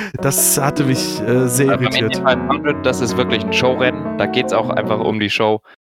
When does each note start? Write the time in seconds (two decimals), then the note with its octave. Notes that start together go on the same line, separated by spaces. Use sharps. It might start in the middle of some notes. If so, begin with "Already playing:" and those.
0.19 F#3
0.38 E4
0.57 B3
0.77 D#3
0.96 F#3
1.15 D#4
1.35 B3
1.54 C3
1.73 C3
1.92 A3
2.12 F#3
2.31 E2
2.51 D#3
2.71 F#2
2.89 F#3
3.09 F#2
3.28 A3
3.48 A4
3.67 D#4
3.85 D#3
4.05 A3
4.24 F#4
4.43 C4
4.63 B2
4.83 F#3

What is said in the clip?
Das hatte mich äh, sehr Aber irritiert. 500, das ist wirklich ein Showrennen. Da geht es auch einfach um die Show.